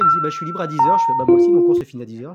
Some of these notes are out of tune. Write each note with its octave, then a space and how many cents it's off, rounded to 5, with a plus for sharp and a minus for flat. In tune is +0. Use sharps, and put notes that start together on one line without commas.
E6 +30
A#5 -25
F4 -5